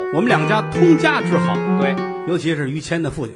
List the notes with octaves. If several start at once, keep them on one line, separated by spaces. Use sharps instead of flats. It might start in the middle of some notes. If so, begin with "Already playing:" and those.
Already playing: F#4
D#3 G4
B4
E3 A4
A4
F3 A#4
C5
C#5
G#4
F#3
G4
F#4